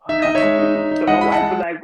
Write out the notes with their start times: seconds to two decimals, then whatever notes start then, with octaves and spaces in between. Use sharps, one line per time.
0.09 D#4 E5
0.22 D#4 D#5
0.35 C#5 E5
0.42 G#3
0.59 D#4
0.75 D#4
0.91 D#4
1.07 G#3 D#5 F#5
1.21 E4 B5
1.32 F#5 A5
1.40 G#3